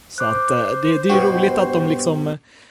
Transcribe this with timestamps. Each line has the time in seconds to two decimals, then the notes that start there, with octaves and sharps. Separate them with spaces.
0.18 C5 D6 F#6
1.10 G2 B2 F#4 G5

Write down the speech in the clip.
Så att eh, det, det är ju roligt att de liksom eh,